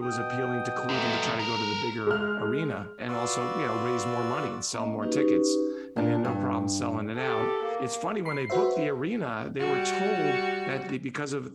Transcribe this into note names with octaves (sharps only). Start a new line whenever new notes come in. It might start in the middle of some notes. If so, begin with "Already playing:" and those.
B2 G5 D#6
F#2 A3
A4 A#4
G#3 F6
F4 F#4 B4 D5 C6 E6
A#3 C#4 D#5
C#4 D#4 F#4 G4 B4
A#2 D4
G2
G4 A4
A#3
B5 C7
F#4 B4 C5 E5
G3 F#4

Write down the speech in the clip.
was appealing to cleveland to try to go to the bigger arena and also you know raise more money and sell more tickets and they had no problem selling it out it's funny when they booked the arena they were told that the, because of